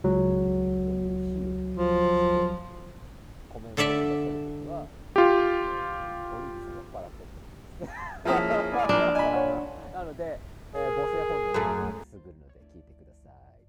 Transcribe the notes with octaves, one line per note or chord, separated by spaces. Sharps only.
C#2 F#3
F3
D3 A4 D5 E5 A5
F4 G4
F3 A#3 C#4 E4 G#4 E5 D#6
E4 D5 G#5
F3 A#3 D4
A#2 F4 D#5 G#5 B5
C#5 F#5
G#4 A#4
F#2 A3